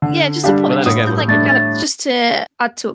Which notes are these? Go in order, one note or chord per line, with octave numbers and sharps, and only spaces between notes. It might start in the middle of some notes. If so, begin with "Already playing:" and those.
D3
G3 D4 G4 F5
A2 D#6
G6
A3 D4 A6
A6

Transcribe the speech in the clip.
Yeah, just to put, just again, to, like, kind of, just to add to a